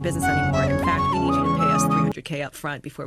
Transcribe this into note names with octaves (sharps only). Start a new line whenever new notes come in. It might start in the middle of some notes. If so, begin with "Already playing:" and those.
Already playing: F#1 E2 C#3 F#3 C#4
F#5
E5
C#5
C6
C#6
E2 C#3 E3 G#3 C#4 A5
D#6
C#6
E6
D#6
D#6